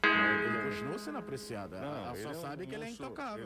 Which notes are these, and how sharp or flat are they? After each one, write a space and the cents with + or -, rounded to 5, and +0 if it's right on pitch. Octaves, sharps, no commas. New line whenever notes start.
G#3 +0 E4 -45 G#4 +10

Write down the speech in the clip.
Mas Ele mas- continua sendo apreciado. Não, Ela ele só é um sabe que ele é moço- intocável.